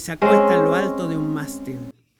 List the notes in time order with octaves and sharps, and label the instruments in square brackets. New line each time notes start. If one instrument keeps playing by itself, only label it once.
[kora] G#3 C4 C#4